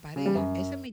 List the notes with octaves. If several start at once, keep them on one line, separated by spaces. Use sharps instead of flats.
C#3
G3
F#2